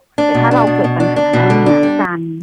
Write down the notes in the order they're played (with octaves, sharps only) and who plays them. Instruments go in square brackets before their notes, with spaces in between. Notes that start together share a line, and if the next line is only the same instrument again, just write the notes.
[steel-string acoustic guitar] D4
B2
D4
B2
B2
D4
D4
B2
D3
D4
G3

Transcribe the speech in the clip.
แต่ถ้าเราเกิดปัญหาแล้วเนี่ย การ